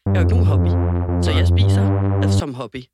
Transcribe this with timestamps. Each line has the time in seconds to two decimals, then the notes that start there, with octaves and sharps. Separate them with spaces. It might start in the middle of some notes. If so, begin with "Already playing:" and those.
0.06 G2
0.19 F2
0.31 F2
0.45 G2
0.57 F2
1.08 F2
1.34 F2
1.59 G2